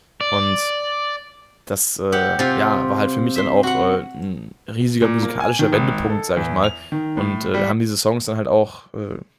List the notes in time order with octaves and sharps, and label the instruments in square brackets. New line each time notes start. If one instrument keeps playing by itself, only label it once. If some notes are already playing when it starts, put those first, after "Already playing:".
[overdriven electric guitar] D5
[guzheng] G4 F#5
C3 F4
E5 C6
F#4 F#5
[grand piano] A#2
A#3
G#5
D#3
G#1
A4
E2
F7
D#3
A2
G3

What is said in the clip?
Und das äh, ja, war halt für mich dann auch äh, ein riesiger musikalischer Wendepunkt, sag ich mal. Und äh, wir haben diese Songs dann halt auch äh,